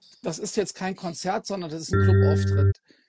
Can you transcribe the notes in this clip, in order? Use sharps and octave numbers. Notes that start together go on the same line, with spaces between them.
G2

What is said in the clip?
das ist jetzt kein Konzert, sondern das ist ein Clubauftritt.